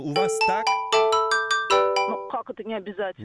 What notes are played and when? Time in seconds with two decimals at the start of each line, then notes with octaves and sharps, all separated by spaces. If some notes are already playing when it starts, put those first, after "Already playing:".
0.16 A4 G5
0.41 A5
0.67 G5 B5
0.92 A4 E5 G5 A5 D6
1.12 B5 E6
1.31 D6 G6
1.51 D6 G6
1.70 G4 B4 D5 G5 B5 E6
1.96 G5 B5